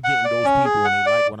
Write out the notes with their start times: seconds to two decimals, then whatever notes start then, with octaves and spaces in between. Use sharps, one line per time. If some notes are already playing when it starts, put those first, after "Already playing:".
0.04 F#5
0.25 D5
0.44 C#4
0.65 G#4
0.85 F#5
1.06 D5